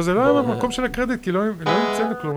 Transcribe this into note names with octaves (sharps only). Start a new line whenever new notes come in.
F#4 B4
G#3 B3 G#4 E5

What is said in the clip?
זה לא היה במקום של הקרדיט, כי לא, לא המצאנו כלום,